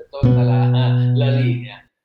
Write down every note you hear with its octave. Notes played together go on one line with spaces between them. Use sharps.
B2 B3